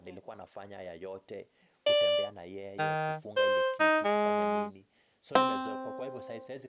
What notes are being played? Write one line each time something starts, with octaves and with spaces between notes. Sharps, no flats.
D5
D#3
C5
D#4
G#3
C4